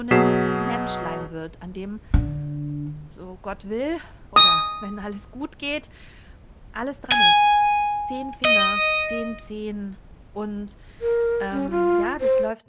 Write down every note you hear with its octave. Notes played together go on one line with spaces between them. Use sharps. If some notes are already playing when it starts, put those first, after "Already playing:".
B2 F#3 G#4 B6 C7 E7
D3
D#6
G#5
D#5
A#4
C#4
F4
C5